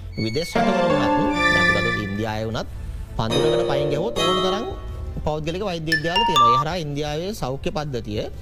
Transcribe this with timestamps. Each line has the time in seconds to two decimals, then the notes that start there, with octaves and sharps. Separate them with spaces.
0.18 C#7
0.55 G3 A#3 C5 A5
0.90 D4 C#5
1.34 F3 D6 A6 B6
3.30 D#2 A#2 A#4 B4 D5 D#6
4.16 D#4 F#4 G#4 D#5 E5 C#6
5.92 A6
6.16 A#5
6.36 D6